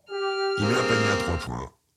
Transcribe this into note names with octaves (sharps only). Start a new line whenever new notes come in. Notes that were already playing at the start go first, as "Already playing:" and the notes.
G4 F6
G2 A#3 C4 G4 G#4